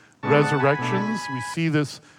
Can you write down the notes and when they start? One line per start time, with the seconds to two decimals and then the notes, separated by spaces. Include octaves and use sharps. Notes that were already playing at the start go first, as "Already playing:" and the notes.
0.23 C#3 G#3 B3 D4 A5 C#6
0.41 F#5 A5
0.60 G#5 B5
0.78 B2 A3 D4